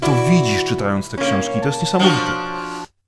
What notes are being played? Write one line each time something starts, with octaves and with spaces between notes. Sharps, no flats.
E3 E4 F#4 D5
A#3 C#4 C#5
A5
F3 D4 F#4